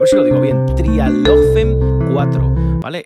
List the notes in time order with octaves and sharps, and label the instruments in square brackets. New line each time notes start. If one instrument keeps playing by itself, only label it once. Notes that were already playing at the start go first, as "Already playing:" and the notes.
Already playing: [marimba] C5
[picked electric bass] D4
C3
C3
C2
A3
D4
[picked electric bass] C2 [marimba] A4
[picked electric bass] C2
C2
C3
E3
C3
C2
E3